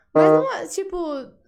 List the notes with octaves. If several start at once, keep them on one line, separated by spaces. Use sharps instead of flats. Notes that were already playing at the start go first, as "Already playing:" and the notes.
D#3